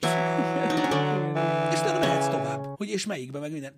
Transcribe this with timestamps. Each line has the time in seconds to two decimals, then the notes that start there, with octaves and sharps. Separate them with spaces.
0.03 E3 F#3 E4
0.70 D#4
0.77 D4
0.84 C#4
0.91 D3 D4
1.36 E3
2.03 C#3 C#4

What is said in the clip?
Igen, igen, igen. igen. És utána mehetsz tovább, hogy és melyikbe, meg minden.